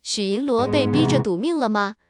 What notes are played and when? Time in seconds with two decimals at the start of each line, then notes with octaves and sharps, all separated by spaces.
0.59 G#2 G#3 B3
0.93 G#2 C3 E3 F#4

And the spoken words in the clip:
许银罗被逼着赌命了吗？